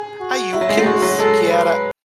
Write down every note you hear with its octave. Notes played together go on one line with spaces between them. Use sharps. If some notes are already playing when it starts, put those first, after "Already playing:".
Already playing: G#4
F#4
E4
F#3
G#3
A3
G#3 F#4
F#3
G#3 A4
B4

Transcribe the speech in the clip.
a Yukes, que era